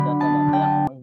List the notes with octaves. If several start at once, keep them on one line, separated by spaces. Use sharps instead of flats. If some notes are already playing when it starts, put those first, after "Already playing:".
Already playing: D3 F#3 B5
B3 A5
D3 G5
A5